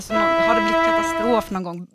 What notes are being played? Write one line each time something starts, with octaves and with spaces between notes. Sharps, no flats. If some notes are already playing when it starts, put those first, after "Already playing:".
E4 E5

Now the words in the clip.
Så har det blivit katastrof någon gång?